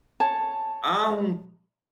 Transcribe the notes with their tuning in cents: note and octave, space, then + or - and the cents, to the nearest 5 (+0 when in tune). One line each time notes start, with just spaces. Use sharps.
C#5 -5 A5 +5